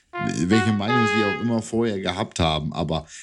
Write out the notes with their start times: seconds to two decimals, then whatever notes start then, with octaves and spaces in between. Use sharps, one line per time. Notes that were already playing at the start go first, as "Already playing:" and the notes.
0.14 F4
0.52 F#4
0.89 G#4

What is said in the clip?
welche Meinung sie auch immer vorher gehabt haben, aber